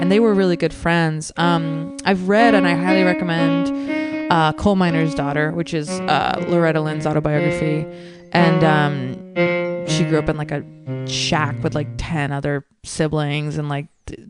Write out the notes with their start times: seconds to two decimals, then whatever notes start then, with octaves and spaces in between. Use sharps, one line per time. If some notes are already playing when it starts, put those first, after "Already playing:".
Already playing: C#4
1.37 C#4
2.37 C#4
2.88 D#4
3.37 C#4
3.87 D#4
4.86 C#4
5.87 F#3
6.37 F3
6.87 D#3
7.36 F3
8.37 F#3
9.36 F3
9.86 D#3
10.87 C3
11.36 A#2